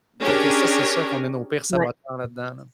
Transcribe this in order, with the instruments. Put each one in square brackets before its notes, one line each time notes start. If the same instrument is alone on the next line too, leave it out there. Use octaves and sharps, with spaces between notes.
[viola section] C#4 D4 G4 G#4 A#4 C#5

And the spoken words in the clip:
fait que ça, c'est ça qu'on est nos pires saboteurs là-dedans.